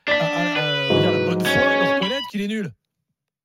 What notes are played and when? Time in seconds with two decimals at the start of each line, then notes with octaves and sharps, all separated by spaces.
0.08 D4 D5 B6
0.56 B4
0.90 G#2 E3 F#3
1.46 C#4
2.03 B5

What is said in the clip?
on va dire la bonne foi de reconnaître qu'il est nul